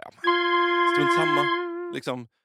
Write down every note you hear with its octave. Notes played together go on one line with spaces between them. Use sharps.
F4 C6 G#6